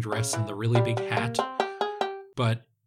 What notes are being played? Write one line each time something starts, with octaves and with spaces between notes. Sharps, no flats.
C#3
E3
G3
G3
A#3
C4
G4
G#4
G4